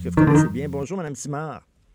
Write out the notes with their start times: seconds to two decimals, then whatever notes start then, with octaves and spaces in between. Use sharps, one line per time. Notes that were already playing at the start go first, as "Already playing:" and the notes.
Already playing: F2
0.17 D#3
0.27 D3
0.35 D#3